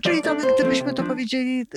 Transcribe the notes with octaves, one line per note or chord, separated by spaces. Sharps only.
F3 D5
A3 D4 D5
A2 C5
F3 A3 C4
C3
F3 D4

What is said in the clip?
czyli to my, gdybyśmy to powiedzieli